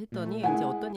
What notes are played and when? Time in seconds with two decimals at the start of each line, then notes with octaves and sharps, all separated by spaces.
0.12 A#2 A3
0.43 G#3 E4 F#5 G#5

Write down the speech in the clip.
했더니 이제 어떤